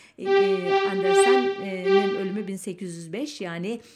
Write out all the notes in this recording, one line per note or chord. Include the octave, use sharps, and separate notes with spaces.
G4
G4
G4
G4